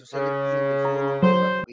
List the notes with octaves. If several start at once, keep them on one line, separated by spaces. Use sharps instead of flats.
C#3
A#5
F#3 C5